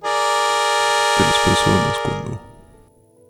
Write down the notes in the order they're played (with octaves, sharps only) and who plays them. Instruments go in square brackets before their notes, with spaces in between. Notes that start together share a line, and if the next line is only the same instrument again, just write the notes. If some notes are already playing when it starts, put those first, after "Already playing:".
[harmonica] G#4 A#4 D5